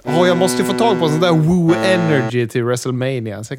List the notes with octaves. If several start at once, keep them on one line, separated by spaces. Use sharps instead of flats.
B2
A2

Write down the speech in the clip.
Oh, jag måste få tag på en sån där Woo Energy till WrestleMania, så jag